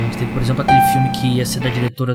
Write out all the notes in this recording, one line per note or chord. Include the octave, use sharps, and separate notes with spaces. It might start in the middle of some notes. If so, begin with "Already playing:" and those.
Already playing: B2 F#3 A3 D4 F4
G5
F3 A3 C#4 F4 A4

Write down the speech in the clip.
gente teve, por exemplo, aquele filme que ia ser da diretora